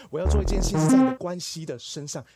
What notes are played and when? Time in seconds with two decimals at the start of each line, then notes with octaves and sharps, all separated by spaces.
0.25 D2
0.45 E1
0.74 D#3
0.89 C4